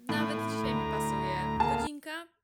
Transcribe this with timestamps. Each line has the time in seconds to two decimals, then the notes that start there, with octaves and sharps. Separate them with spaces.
0.09 A2
0.64 D2 A#5
1.60 A#3 G#4 F5 A5